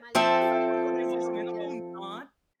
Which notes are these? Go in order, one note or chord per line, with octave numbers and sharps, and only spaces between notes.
F3 C4 A4 E5